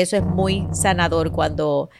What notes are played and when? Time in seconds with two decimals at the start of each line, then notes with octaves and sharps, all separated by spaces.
0.19 D1 F#2 D#3 E3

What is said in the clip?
eso es muy sanador cuando,